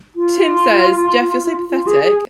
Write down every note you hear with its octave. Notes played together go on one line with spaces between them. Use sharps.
F4
F4
G#4
G#4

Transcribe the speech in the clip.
Tim says, "Geoff, you're so pathetic.